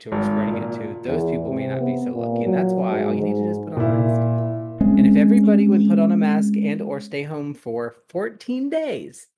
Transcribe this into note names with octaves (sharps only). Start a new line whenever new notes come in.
G#1
A#2
E2
C3
B3
A#2
F#3
G#2
G#2
A#2 E4
G#3 C4 C#4